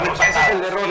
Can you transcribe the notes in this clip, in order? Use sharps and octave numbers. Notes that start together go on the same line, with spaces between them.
B6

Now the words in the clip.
O sea, ese es el error.